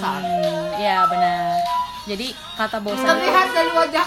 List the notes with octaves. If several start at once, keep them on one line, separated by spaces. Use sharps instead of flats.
F5
D#5
D#5
G#5
E6
F5
F5
F5
B5
C4
B4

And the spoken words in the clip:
Bosan. Ya benar. Jadi kata bosan itu terlihat dari wajah